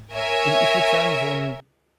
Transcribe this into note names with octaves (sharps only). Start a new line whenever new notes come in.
A#4 C#5 E5 G#5